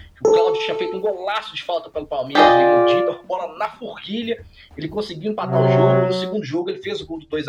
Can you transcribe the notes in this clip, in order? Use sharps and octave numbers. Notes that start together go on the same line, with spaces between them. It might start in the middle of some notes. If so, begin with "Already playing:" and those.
A4
F4 G4 G#4 D5 D#5
C3 F#3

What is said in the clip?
o Cláudio tinha feito um golaço de falta pelo Palmeiras ali no Dida, uma bola na forquilha, ele conseguiu empatar o jogo, e no segundo jogo ele fez o gol do 2